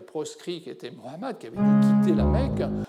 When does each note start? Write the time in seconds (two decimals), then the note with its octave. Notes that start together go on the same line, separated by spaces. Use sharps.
1.57 C#3 G#3
2.19 D2
2.50 G#1